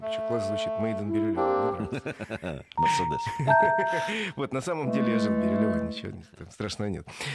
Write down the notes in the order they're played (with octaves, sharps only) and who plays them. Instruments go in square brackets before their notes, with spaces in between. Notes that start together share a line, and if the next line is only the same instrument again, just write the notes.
[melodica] A3
[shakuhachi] E4
[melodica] A#3 C4 D4 [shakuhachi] G4
[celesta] A#5
E5 A5 A#5 G6
[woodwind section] E3 G#3 A3